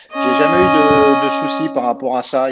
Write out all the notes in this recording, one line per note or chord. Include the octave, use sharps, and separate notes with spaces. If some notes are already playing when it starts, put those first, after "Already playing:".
C#4 D#5